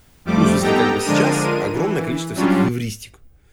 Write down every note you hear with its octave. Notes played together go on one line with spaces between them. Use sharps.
F2 F3 G3 A3 D6
B3 D#4 G4 A4 G5 A#5
D3 F3 G#3 D4 A#4 D#7
E3
F#3 G3 C#4 D4 F4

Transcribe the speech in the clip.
Ну, в смысле, как бы сейчас огромное количество всяких эвристик.